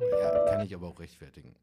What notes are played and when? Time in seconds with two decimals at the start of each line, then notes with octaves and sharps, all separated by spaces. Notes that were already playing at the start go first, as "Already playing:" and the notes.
Already playing: B4
0.12 D5
0.24 E5
0.35 D5
0.47 E5